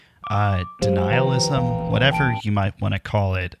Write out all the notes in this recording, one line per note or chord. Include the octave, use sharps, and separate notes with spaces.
D6
F#3 G#3 G4 C5 F5
D#3 F3 B4 G5 A#5
E1 A#1 E3 F5
G5 A5 D7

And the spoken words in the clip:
uh, denialism, whatever you might want to call it.